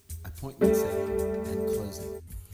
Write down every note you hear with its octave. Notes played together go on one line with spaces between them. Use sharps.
G3 A3 A4